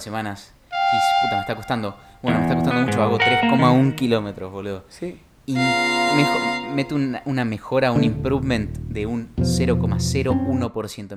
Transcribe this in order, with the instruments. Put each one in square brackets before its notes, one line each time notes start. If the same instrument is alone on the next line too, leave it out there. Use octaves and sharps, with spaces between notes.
[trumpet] F5 [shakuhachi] G5
[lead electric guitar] E2
B3
G#2
A#4 F#5
A#3
D#3
[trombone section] C#3 B3 F4 [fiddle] F5 A#5
[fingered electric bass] D3 A3
D#1
E2 B2 F3
F#2 C4 C#4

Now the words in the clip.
semanas. Y dices, puta, me está costando. Bueno, me está costando mucho. Hago 3,1 kilómetros, boludo. Sí. Mejo- meto una, una mejora, un improvement de un 0,01%.